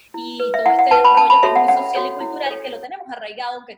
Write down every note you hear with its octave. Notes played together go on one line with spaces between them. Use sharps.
E4
B4
E5
E4 F#5
F#5
B4 A5
B5
C#4 A5
B5
F#4 A4 C#5 E5
F#5
C#4 F#5
F#4 A4 C#5
E4
A4 C#5